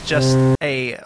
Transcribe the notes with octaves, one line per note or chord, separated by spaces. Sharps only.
C3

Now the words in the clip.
just a